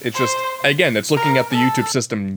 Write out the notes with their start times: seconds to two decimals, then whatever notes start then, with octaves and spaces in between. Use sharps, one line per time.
0.14 C5
1.16 A#4
1.51 A4